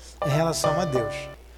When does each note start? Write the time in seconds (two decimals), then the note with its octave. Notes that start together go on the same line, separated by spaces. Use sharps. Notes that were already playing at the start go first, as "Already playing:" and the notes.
0.22 D5
0.31 C#2 E5
0.64 C#2 D5
0.95 C#2 D5